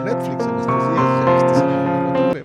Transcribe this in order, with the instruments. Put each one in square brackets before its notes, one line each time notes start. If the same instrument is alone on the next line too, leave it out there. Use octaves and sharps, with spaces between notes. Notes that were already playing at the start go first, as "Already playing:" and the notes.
Already playing: [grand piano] C3 E6
F3
A#3
C3 C#6
C3 C6
F3 C6
C#3
F3
C4